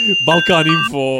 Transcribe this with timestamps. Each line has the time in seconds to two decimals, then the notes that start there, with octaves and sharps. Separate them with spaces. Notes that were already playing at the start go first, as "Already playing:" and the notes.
Already playing: F7
0.31 G6
0.69 D6